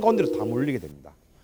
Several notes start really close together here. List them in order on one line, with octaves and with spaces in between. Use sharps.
F#4 B4 A#4 D#4 F4